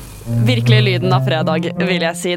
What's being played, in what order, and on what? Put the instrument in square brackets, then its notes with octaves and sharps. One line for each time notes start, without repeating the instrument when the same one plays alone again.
[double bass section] A#2
B2
C3
F3
F3